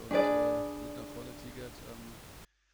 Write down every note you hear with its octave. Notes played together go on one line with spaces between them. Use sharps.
D4 G#4 B4 D5